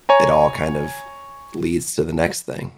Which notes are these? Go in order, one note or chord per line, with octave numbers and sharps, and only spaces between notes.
C#5 G#5 A#5